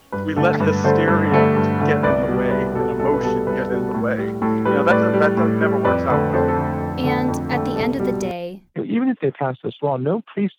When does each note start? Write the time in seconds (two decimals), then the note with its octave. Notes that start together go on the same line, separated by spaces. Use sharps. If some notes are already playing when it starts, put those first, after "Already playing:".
0.12 G2 B4
0.36 D3 A3 A4
0.60 G2 B4
0.84 D3 A3 A4 C5
1.08 G2
1.32 D3 A3
1.57 G2
1.81 D3 A3
2.03 C2 B4 D5
2.28 B2 G3
2.51 C2 B4
2.75 B2 G3 A4
2.99 C2 A4
3.13 B4
3.22 B2 A4
3.26 G3
3.47 C2 B4
3.70 B2 G3
3.94 A2
4.18 G3
4.42 A2 A4
4.65 G3 B4
4.90 A2 B4 D5
5.13 G3
5.37 A2
5.61 G3
5.85 F2 B4 D5
6.09 D3 A3 B4
6.33 F2 A4 C5
6.48 A4
6.57 D3 A3
6.80 F2
7.04 D3 A3
7.28 F2
7.52 D3 A3
7.75 C2 A4
7.99 B2 G3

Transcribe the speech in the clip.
we let hysteria get in the way and emotion get in the way. You know, that, does, that does, never works out well. And at the end of the day, even if they pass this law, no priest